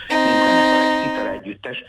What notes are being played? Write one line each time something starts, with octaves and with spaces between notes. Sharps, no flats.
C4 D#4